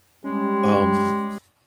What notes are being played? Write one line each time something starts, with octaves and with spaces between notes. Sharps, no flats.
G3 G#3 C#4